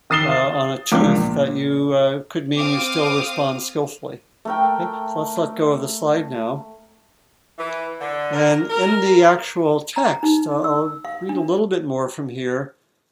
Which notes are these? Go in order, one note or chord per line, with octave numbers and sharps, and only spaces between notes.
D#3 D#6 A6 C7 E7 G7
F5 D#6
C#2 F3 D4 F4 A#4 D6
A#2
C4 F5 D6 D#6
A3 A#4 G5
E3
D3
A#4
A#4
A#5
D#4
E6
F5
D4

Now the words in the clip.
uh, on a tooth that you uh, could mean you still respond skillfully. Okay, so let's let go of the slide now. And in the actual text, uh, I'll read a little bit more from here.